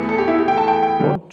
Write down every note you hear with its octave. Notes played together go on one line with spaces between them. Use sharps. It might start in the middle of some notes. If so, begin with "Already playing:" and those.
Already playing: E2 E3 A3
A4
G4
E4
G4
G5
A5
G5
G5
D3 G3